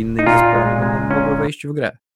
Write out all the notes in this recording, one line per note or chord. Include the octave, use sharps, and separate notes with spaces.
D#4
A#2 F4
G#3
G#3
A#2 C#4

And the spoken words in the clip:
innymi zespołami będą mogły wejść w grę.